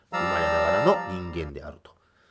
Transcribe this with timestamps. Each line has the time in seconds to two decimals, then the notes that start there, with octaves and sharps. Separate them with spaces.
0.13 F3 G3 D5 F5 A#5 E6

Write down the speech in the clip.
生まれながらの人間であると。